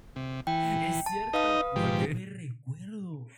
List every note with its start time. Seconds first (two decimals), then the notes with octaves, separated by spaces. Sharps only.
0.16 C3
0.47 E3 G5
1.06 A5
1.33 D#4 B4 D#5 F5 D#6
1.76 G#2 F3 G4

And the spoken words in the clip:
Es cierto, no me recuerdo.